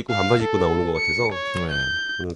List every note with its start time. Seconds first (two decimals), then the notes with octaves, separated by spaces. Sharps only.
0.10 F5
0.43 A4
0.97 C#7
1.33 C#5
1.71 G6